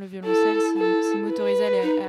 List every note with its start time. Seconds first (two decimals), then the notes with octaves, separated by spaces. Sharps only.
0.25 E4 A4
0.77 A4
1.30 B4
1.82 D#4